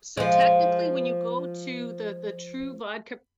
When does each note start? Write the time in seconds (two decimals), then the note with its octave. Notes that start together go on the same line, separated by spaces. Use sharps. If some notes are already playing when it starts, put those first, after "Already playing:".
0.17 F3 G#3